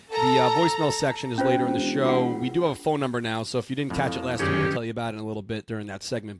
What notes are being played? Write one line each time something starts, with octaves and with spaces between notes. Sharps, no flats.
A4 A#5
C#4 F4 C5
E1
F4 F#5
F2 A2
G1 F#2 D#3 C#4 G4 G#4 D5